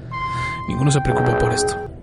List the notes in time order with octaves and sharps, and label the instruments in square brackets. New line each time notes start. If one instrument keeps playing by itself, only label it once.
[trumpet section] C6
G5
[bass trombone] B1 [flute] G#4